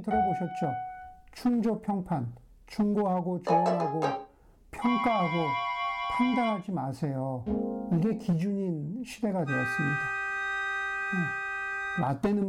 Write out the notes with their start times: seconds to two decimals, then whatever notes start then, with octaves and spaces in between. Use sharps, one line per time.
0.11 F#5
3.47 D5 D#5 G#5
3.66 D5 E5
3.80 G#4
4.02 G#3 C#4 G4
4.81 F5 G5 B5 C#6
7.46 G#3 A#3 C4
9.47 G4 D#6